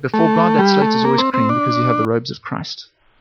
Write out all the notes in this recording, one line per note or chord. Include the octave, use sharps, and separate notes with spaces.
A3
G3
A3
A#3
C4
C4
D4